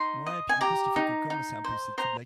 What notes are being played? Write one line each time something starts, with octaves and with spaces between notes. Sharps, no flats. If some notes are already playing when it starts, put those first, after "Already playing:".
Already playing: D#4 C6
D#5
G#5
G4 A#5
D#4
D#4
C5
C5 A#5